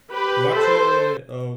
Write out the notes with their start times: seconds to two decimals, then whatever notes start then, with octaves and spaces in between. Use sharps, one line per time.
0.12 G4 B4
0.56 A4 C5